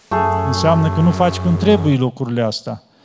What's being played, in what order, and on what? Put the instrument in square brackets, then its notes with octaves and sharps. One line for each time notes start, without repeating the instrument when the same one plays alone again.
[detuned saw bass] F#2 [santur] A3 G#4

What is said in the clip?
Înseamnă că nu faci cum trebuie lucrurile astea.